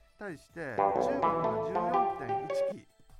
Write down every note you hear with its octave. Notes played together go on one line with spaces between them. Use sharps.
G2
B1
E3
A3
F3
G4
G4
C#5